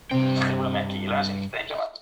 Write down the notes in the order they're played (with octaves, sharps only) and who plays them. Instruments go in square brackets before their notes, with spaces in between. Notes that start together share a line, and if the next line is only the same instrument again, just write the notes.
[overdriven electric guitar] G2 G5 [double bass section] C3 [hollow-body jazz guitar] C4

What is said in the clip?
החבר'ה מהקהילה שנמצאים שם,